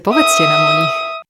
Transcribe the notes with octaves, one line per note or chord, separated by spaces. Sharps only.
E5 D#6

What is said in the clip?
Povedzte nám o nich.